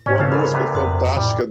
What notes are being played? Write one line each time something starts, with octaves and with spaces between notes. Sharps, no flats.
G#2 C#4 D4 C#5 D5
G1 C#3 F5 A5
G#2 A4 A#4 B5
D2 C3 B4
F2 C6 D#6
A2 G3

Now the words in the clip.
Uma música fantástica,